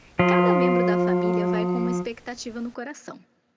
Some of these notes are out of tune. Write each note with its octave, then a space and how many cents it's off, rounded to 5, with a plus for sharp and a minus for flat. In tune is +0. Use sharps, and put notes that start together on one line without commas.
F3 +40 F4 +0